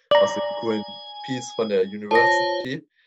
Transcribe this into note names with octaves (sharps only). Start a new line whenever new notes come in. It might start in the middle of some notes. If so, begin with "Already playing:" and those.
D5 G#5 A#5 F#7
F4 C5 C#5 A5 A#6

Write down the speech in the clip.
Aus dem coolen Piece von der University.